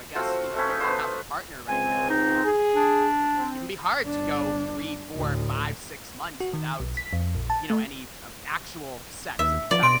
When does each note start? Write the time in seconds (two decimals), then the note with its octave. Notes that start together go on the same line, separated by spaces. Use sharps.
0.15 A3 C4 F4 F#4
0.56 A3 C4 C#4 B4
0.68 D#4
0.80 B3 B4 C5
1.68 C#2 C4 G#5
2.09 D#4
2.44 G#4
2.75 D4
3.36 C4
4.01 G1 D4
5.15 D2 A2
6.40 F#4
6.53 D#3
6.80 B1
6.97 B6
7.13 F2
7.35 A#1
7.50 A5
7.70 A3
9.39 D#2 E5
9.71 F3 D5
9.83 B2 C6 D7